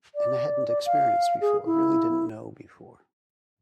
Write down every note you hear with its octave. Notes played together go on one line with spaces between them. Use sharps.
D5
D5
F5
G#4
E4